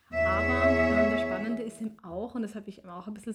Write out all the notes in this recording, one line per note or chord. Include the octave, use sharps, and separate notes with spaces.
E2 G#4 C#5 E5